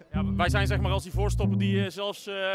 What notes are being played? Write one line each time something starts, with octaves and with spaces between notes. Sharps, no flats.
D1 G3
D#1 C3
A#1
A2 G3